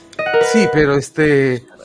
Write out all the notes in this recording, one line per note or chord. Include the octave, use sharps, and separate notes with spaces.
D#5
F#5
A#4
B4